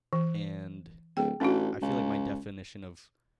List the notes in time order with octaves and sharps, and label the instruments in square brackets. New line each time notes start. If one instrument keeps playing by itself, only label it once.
[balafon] E3
[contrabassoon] D1 [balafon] G#4 G5
[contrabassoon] A1 [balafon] C#4 D4 F#4
[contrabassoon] C#2